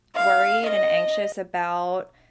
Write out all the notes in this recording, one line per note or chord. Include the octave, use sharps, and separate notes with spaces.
F5
D#5